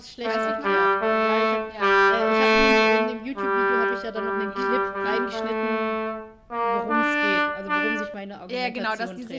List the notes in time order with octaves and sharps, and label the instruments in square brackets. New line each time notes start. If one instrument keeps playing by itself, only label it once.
[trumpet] A3
G3
A3
G3
A3
G3
G3
G3
G3
A3
A#3
D4
D4